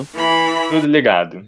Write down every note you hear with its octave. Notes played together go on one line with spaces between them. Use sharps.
E3 B5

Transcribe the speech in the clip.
Ligado. Tudo ligado.